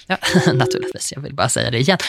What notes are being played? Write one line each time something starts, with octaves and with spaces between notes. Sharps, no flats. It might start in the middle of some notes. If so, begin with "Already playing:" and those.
E4 F#4 C5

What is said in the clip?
Ja, naturligtvis, jag vill bara säga det igen.